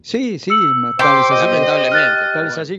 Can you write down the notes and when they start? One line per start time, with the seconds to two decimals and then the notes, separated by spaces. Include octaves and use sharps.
0.50 E6 C#7 F#7
0.99 G4 C5 C6 D6
1.34 D#5
1.92 F6 F#6 A6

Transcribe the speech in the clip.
sí, sí, ma- tal es así. que la- Lamentablemente. tal pero es bueno. así